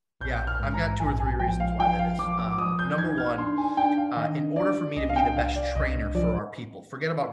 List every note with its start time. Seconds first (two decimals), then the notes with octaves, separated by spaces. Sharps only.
0.21 A#1 G6
0.47 F6
0.60 G#2
0.74 A#5
1.00 A#1 G#5
1.20 G#5
1.40 F3 G5
1.60 F5
1.79 F3 G5
1.99 F5
2.19 F3 D6
2.39 D6
2.58 F3 D#6
2.79 G6
2.98 D#4 G#6
3.18 F6
3.38 D4 C6
3.58 G#5
3.77 D4 G5
3.97 F5
4.17 D#3 D#5
4.56 D4 D5
4.96 C2 D#5
5.09 F5
5.16 G5
5.36 C2 F5
5.56 D5
5.75 C2 D#5
6.15 F3 D5